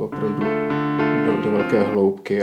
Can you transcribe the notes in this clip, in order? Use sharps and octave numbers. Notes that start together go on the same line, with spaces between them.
D3
A3 F4 A4
D3
A3 F4 A4
F3
C4 F4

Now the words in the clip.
opravdu do, do velké hloubky